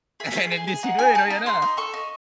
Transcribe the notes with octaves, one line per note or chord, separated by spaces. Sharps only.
G#4 E5
G#4
G#4
G#4
D#4 F#5
D#4 G#5
G#4 A5
D#4
D#4 C6
D#4
A4 C#6
D#4